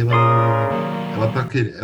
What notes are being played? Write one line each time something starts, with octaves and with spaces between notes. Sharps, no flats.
C#3 A#4 D5 C6 D#6
D#3 F#3 A#3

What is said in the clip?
ela não. Ela tá querendo.